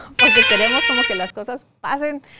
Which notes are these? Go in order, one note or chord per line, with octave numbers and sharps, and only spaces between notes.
B4
A5
B4
C5
A#4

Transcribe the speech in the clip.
porque queremos como que las cosas pasen